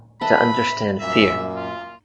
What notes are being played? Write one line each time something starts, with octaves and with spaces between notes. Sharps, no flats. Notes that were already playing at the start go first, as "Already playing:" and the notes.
B4 D#5 E5 A5 B5
F#2 A#2 A#3 E5
F4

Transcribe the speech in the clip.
to understand fear.